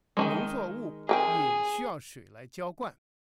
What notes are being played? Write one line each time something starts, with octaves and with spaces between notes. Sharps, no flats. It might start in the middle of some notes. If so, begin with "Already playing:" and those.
D#3 F3 G#3
C4 G#4 A#4 D#5